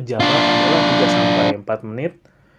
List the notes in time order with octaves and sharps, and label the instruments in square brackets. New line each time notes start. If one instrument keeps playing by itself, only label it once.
[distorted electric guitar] D4 F4